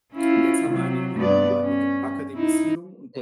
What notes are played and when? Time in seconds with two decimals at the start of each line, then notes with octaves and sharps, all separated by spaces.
0.13 C#4 E4 F4
0.67 C3 F#3
1.16 G2 B3 D5
1.60 C#4
2.35 D#4 E4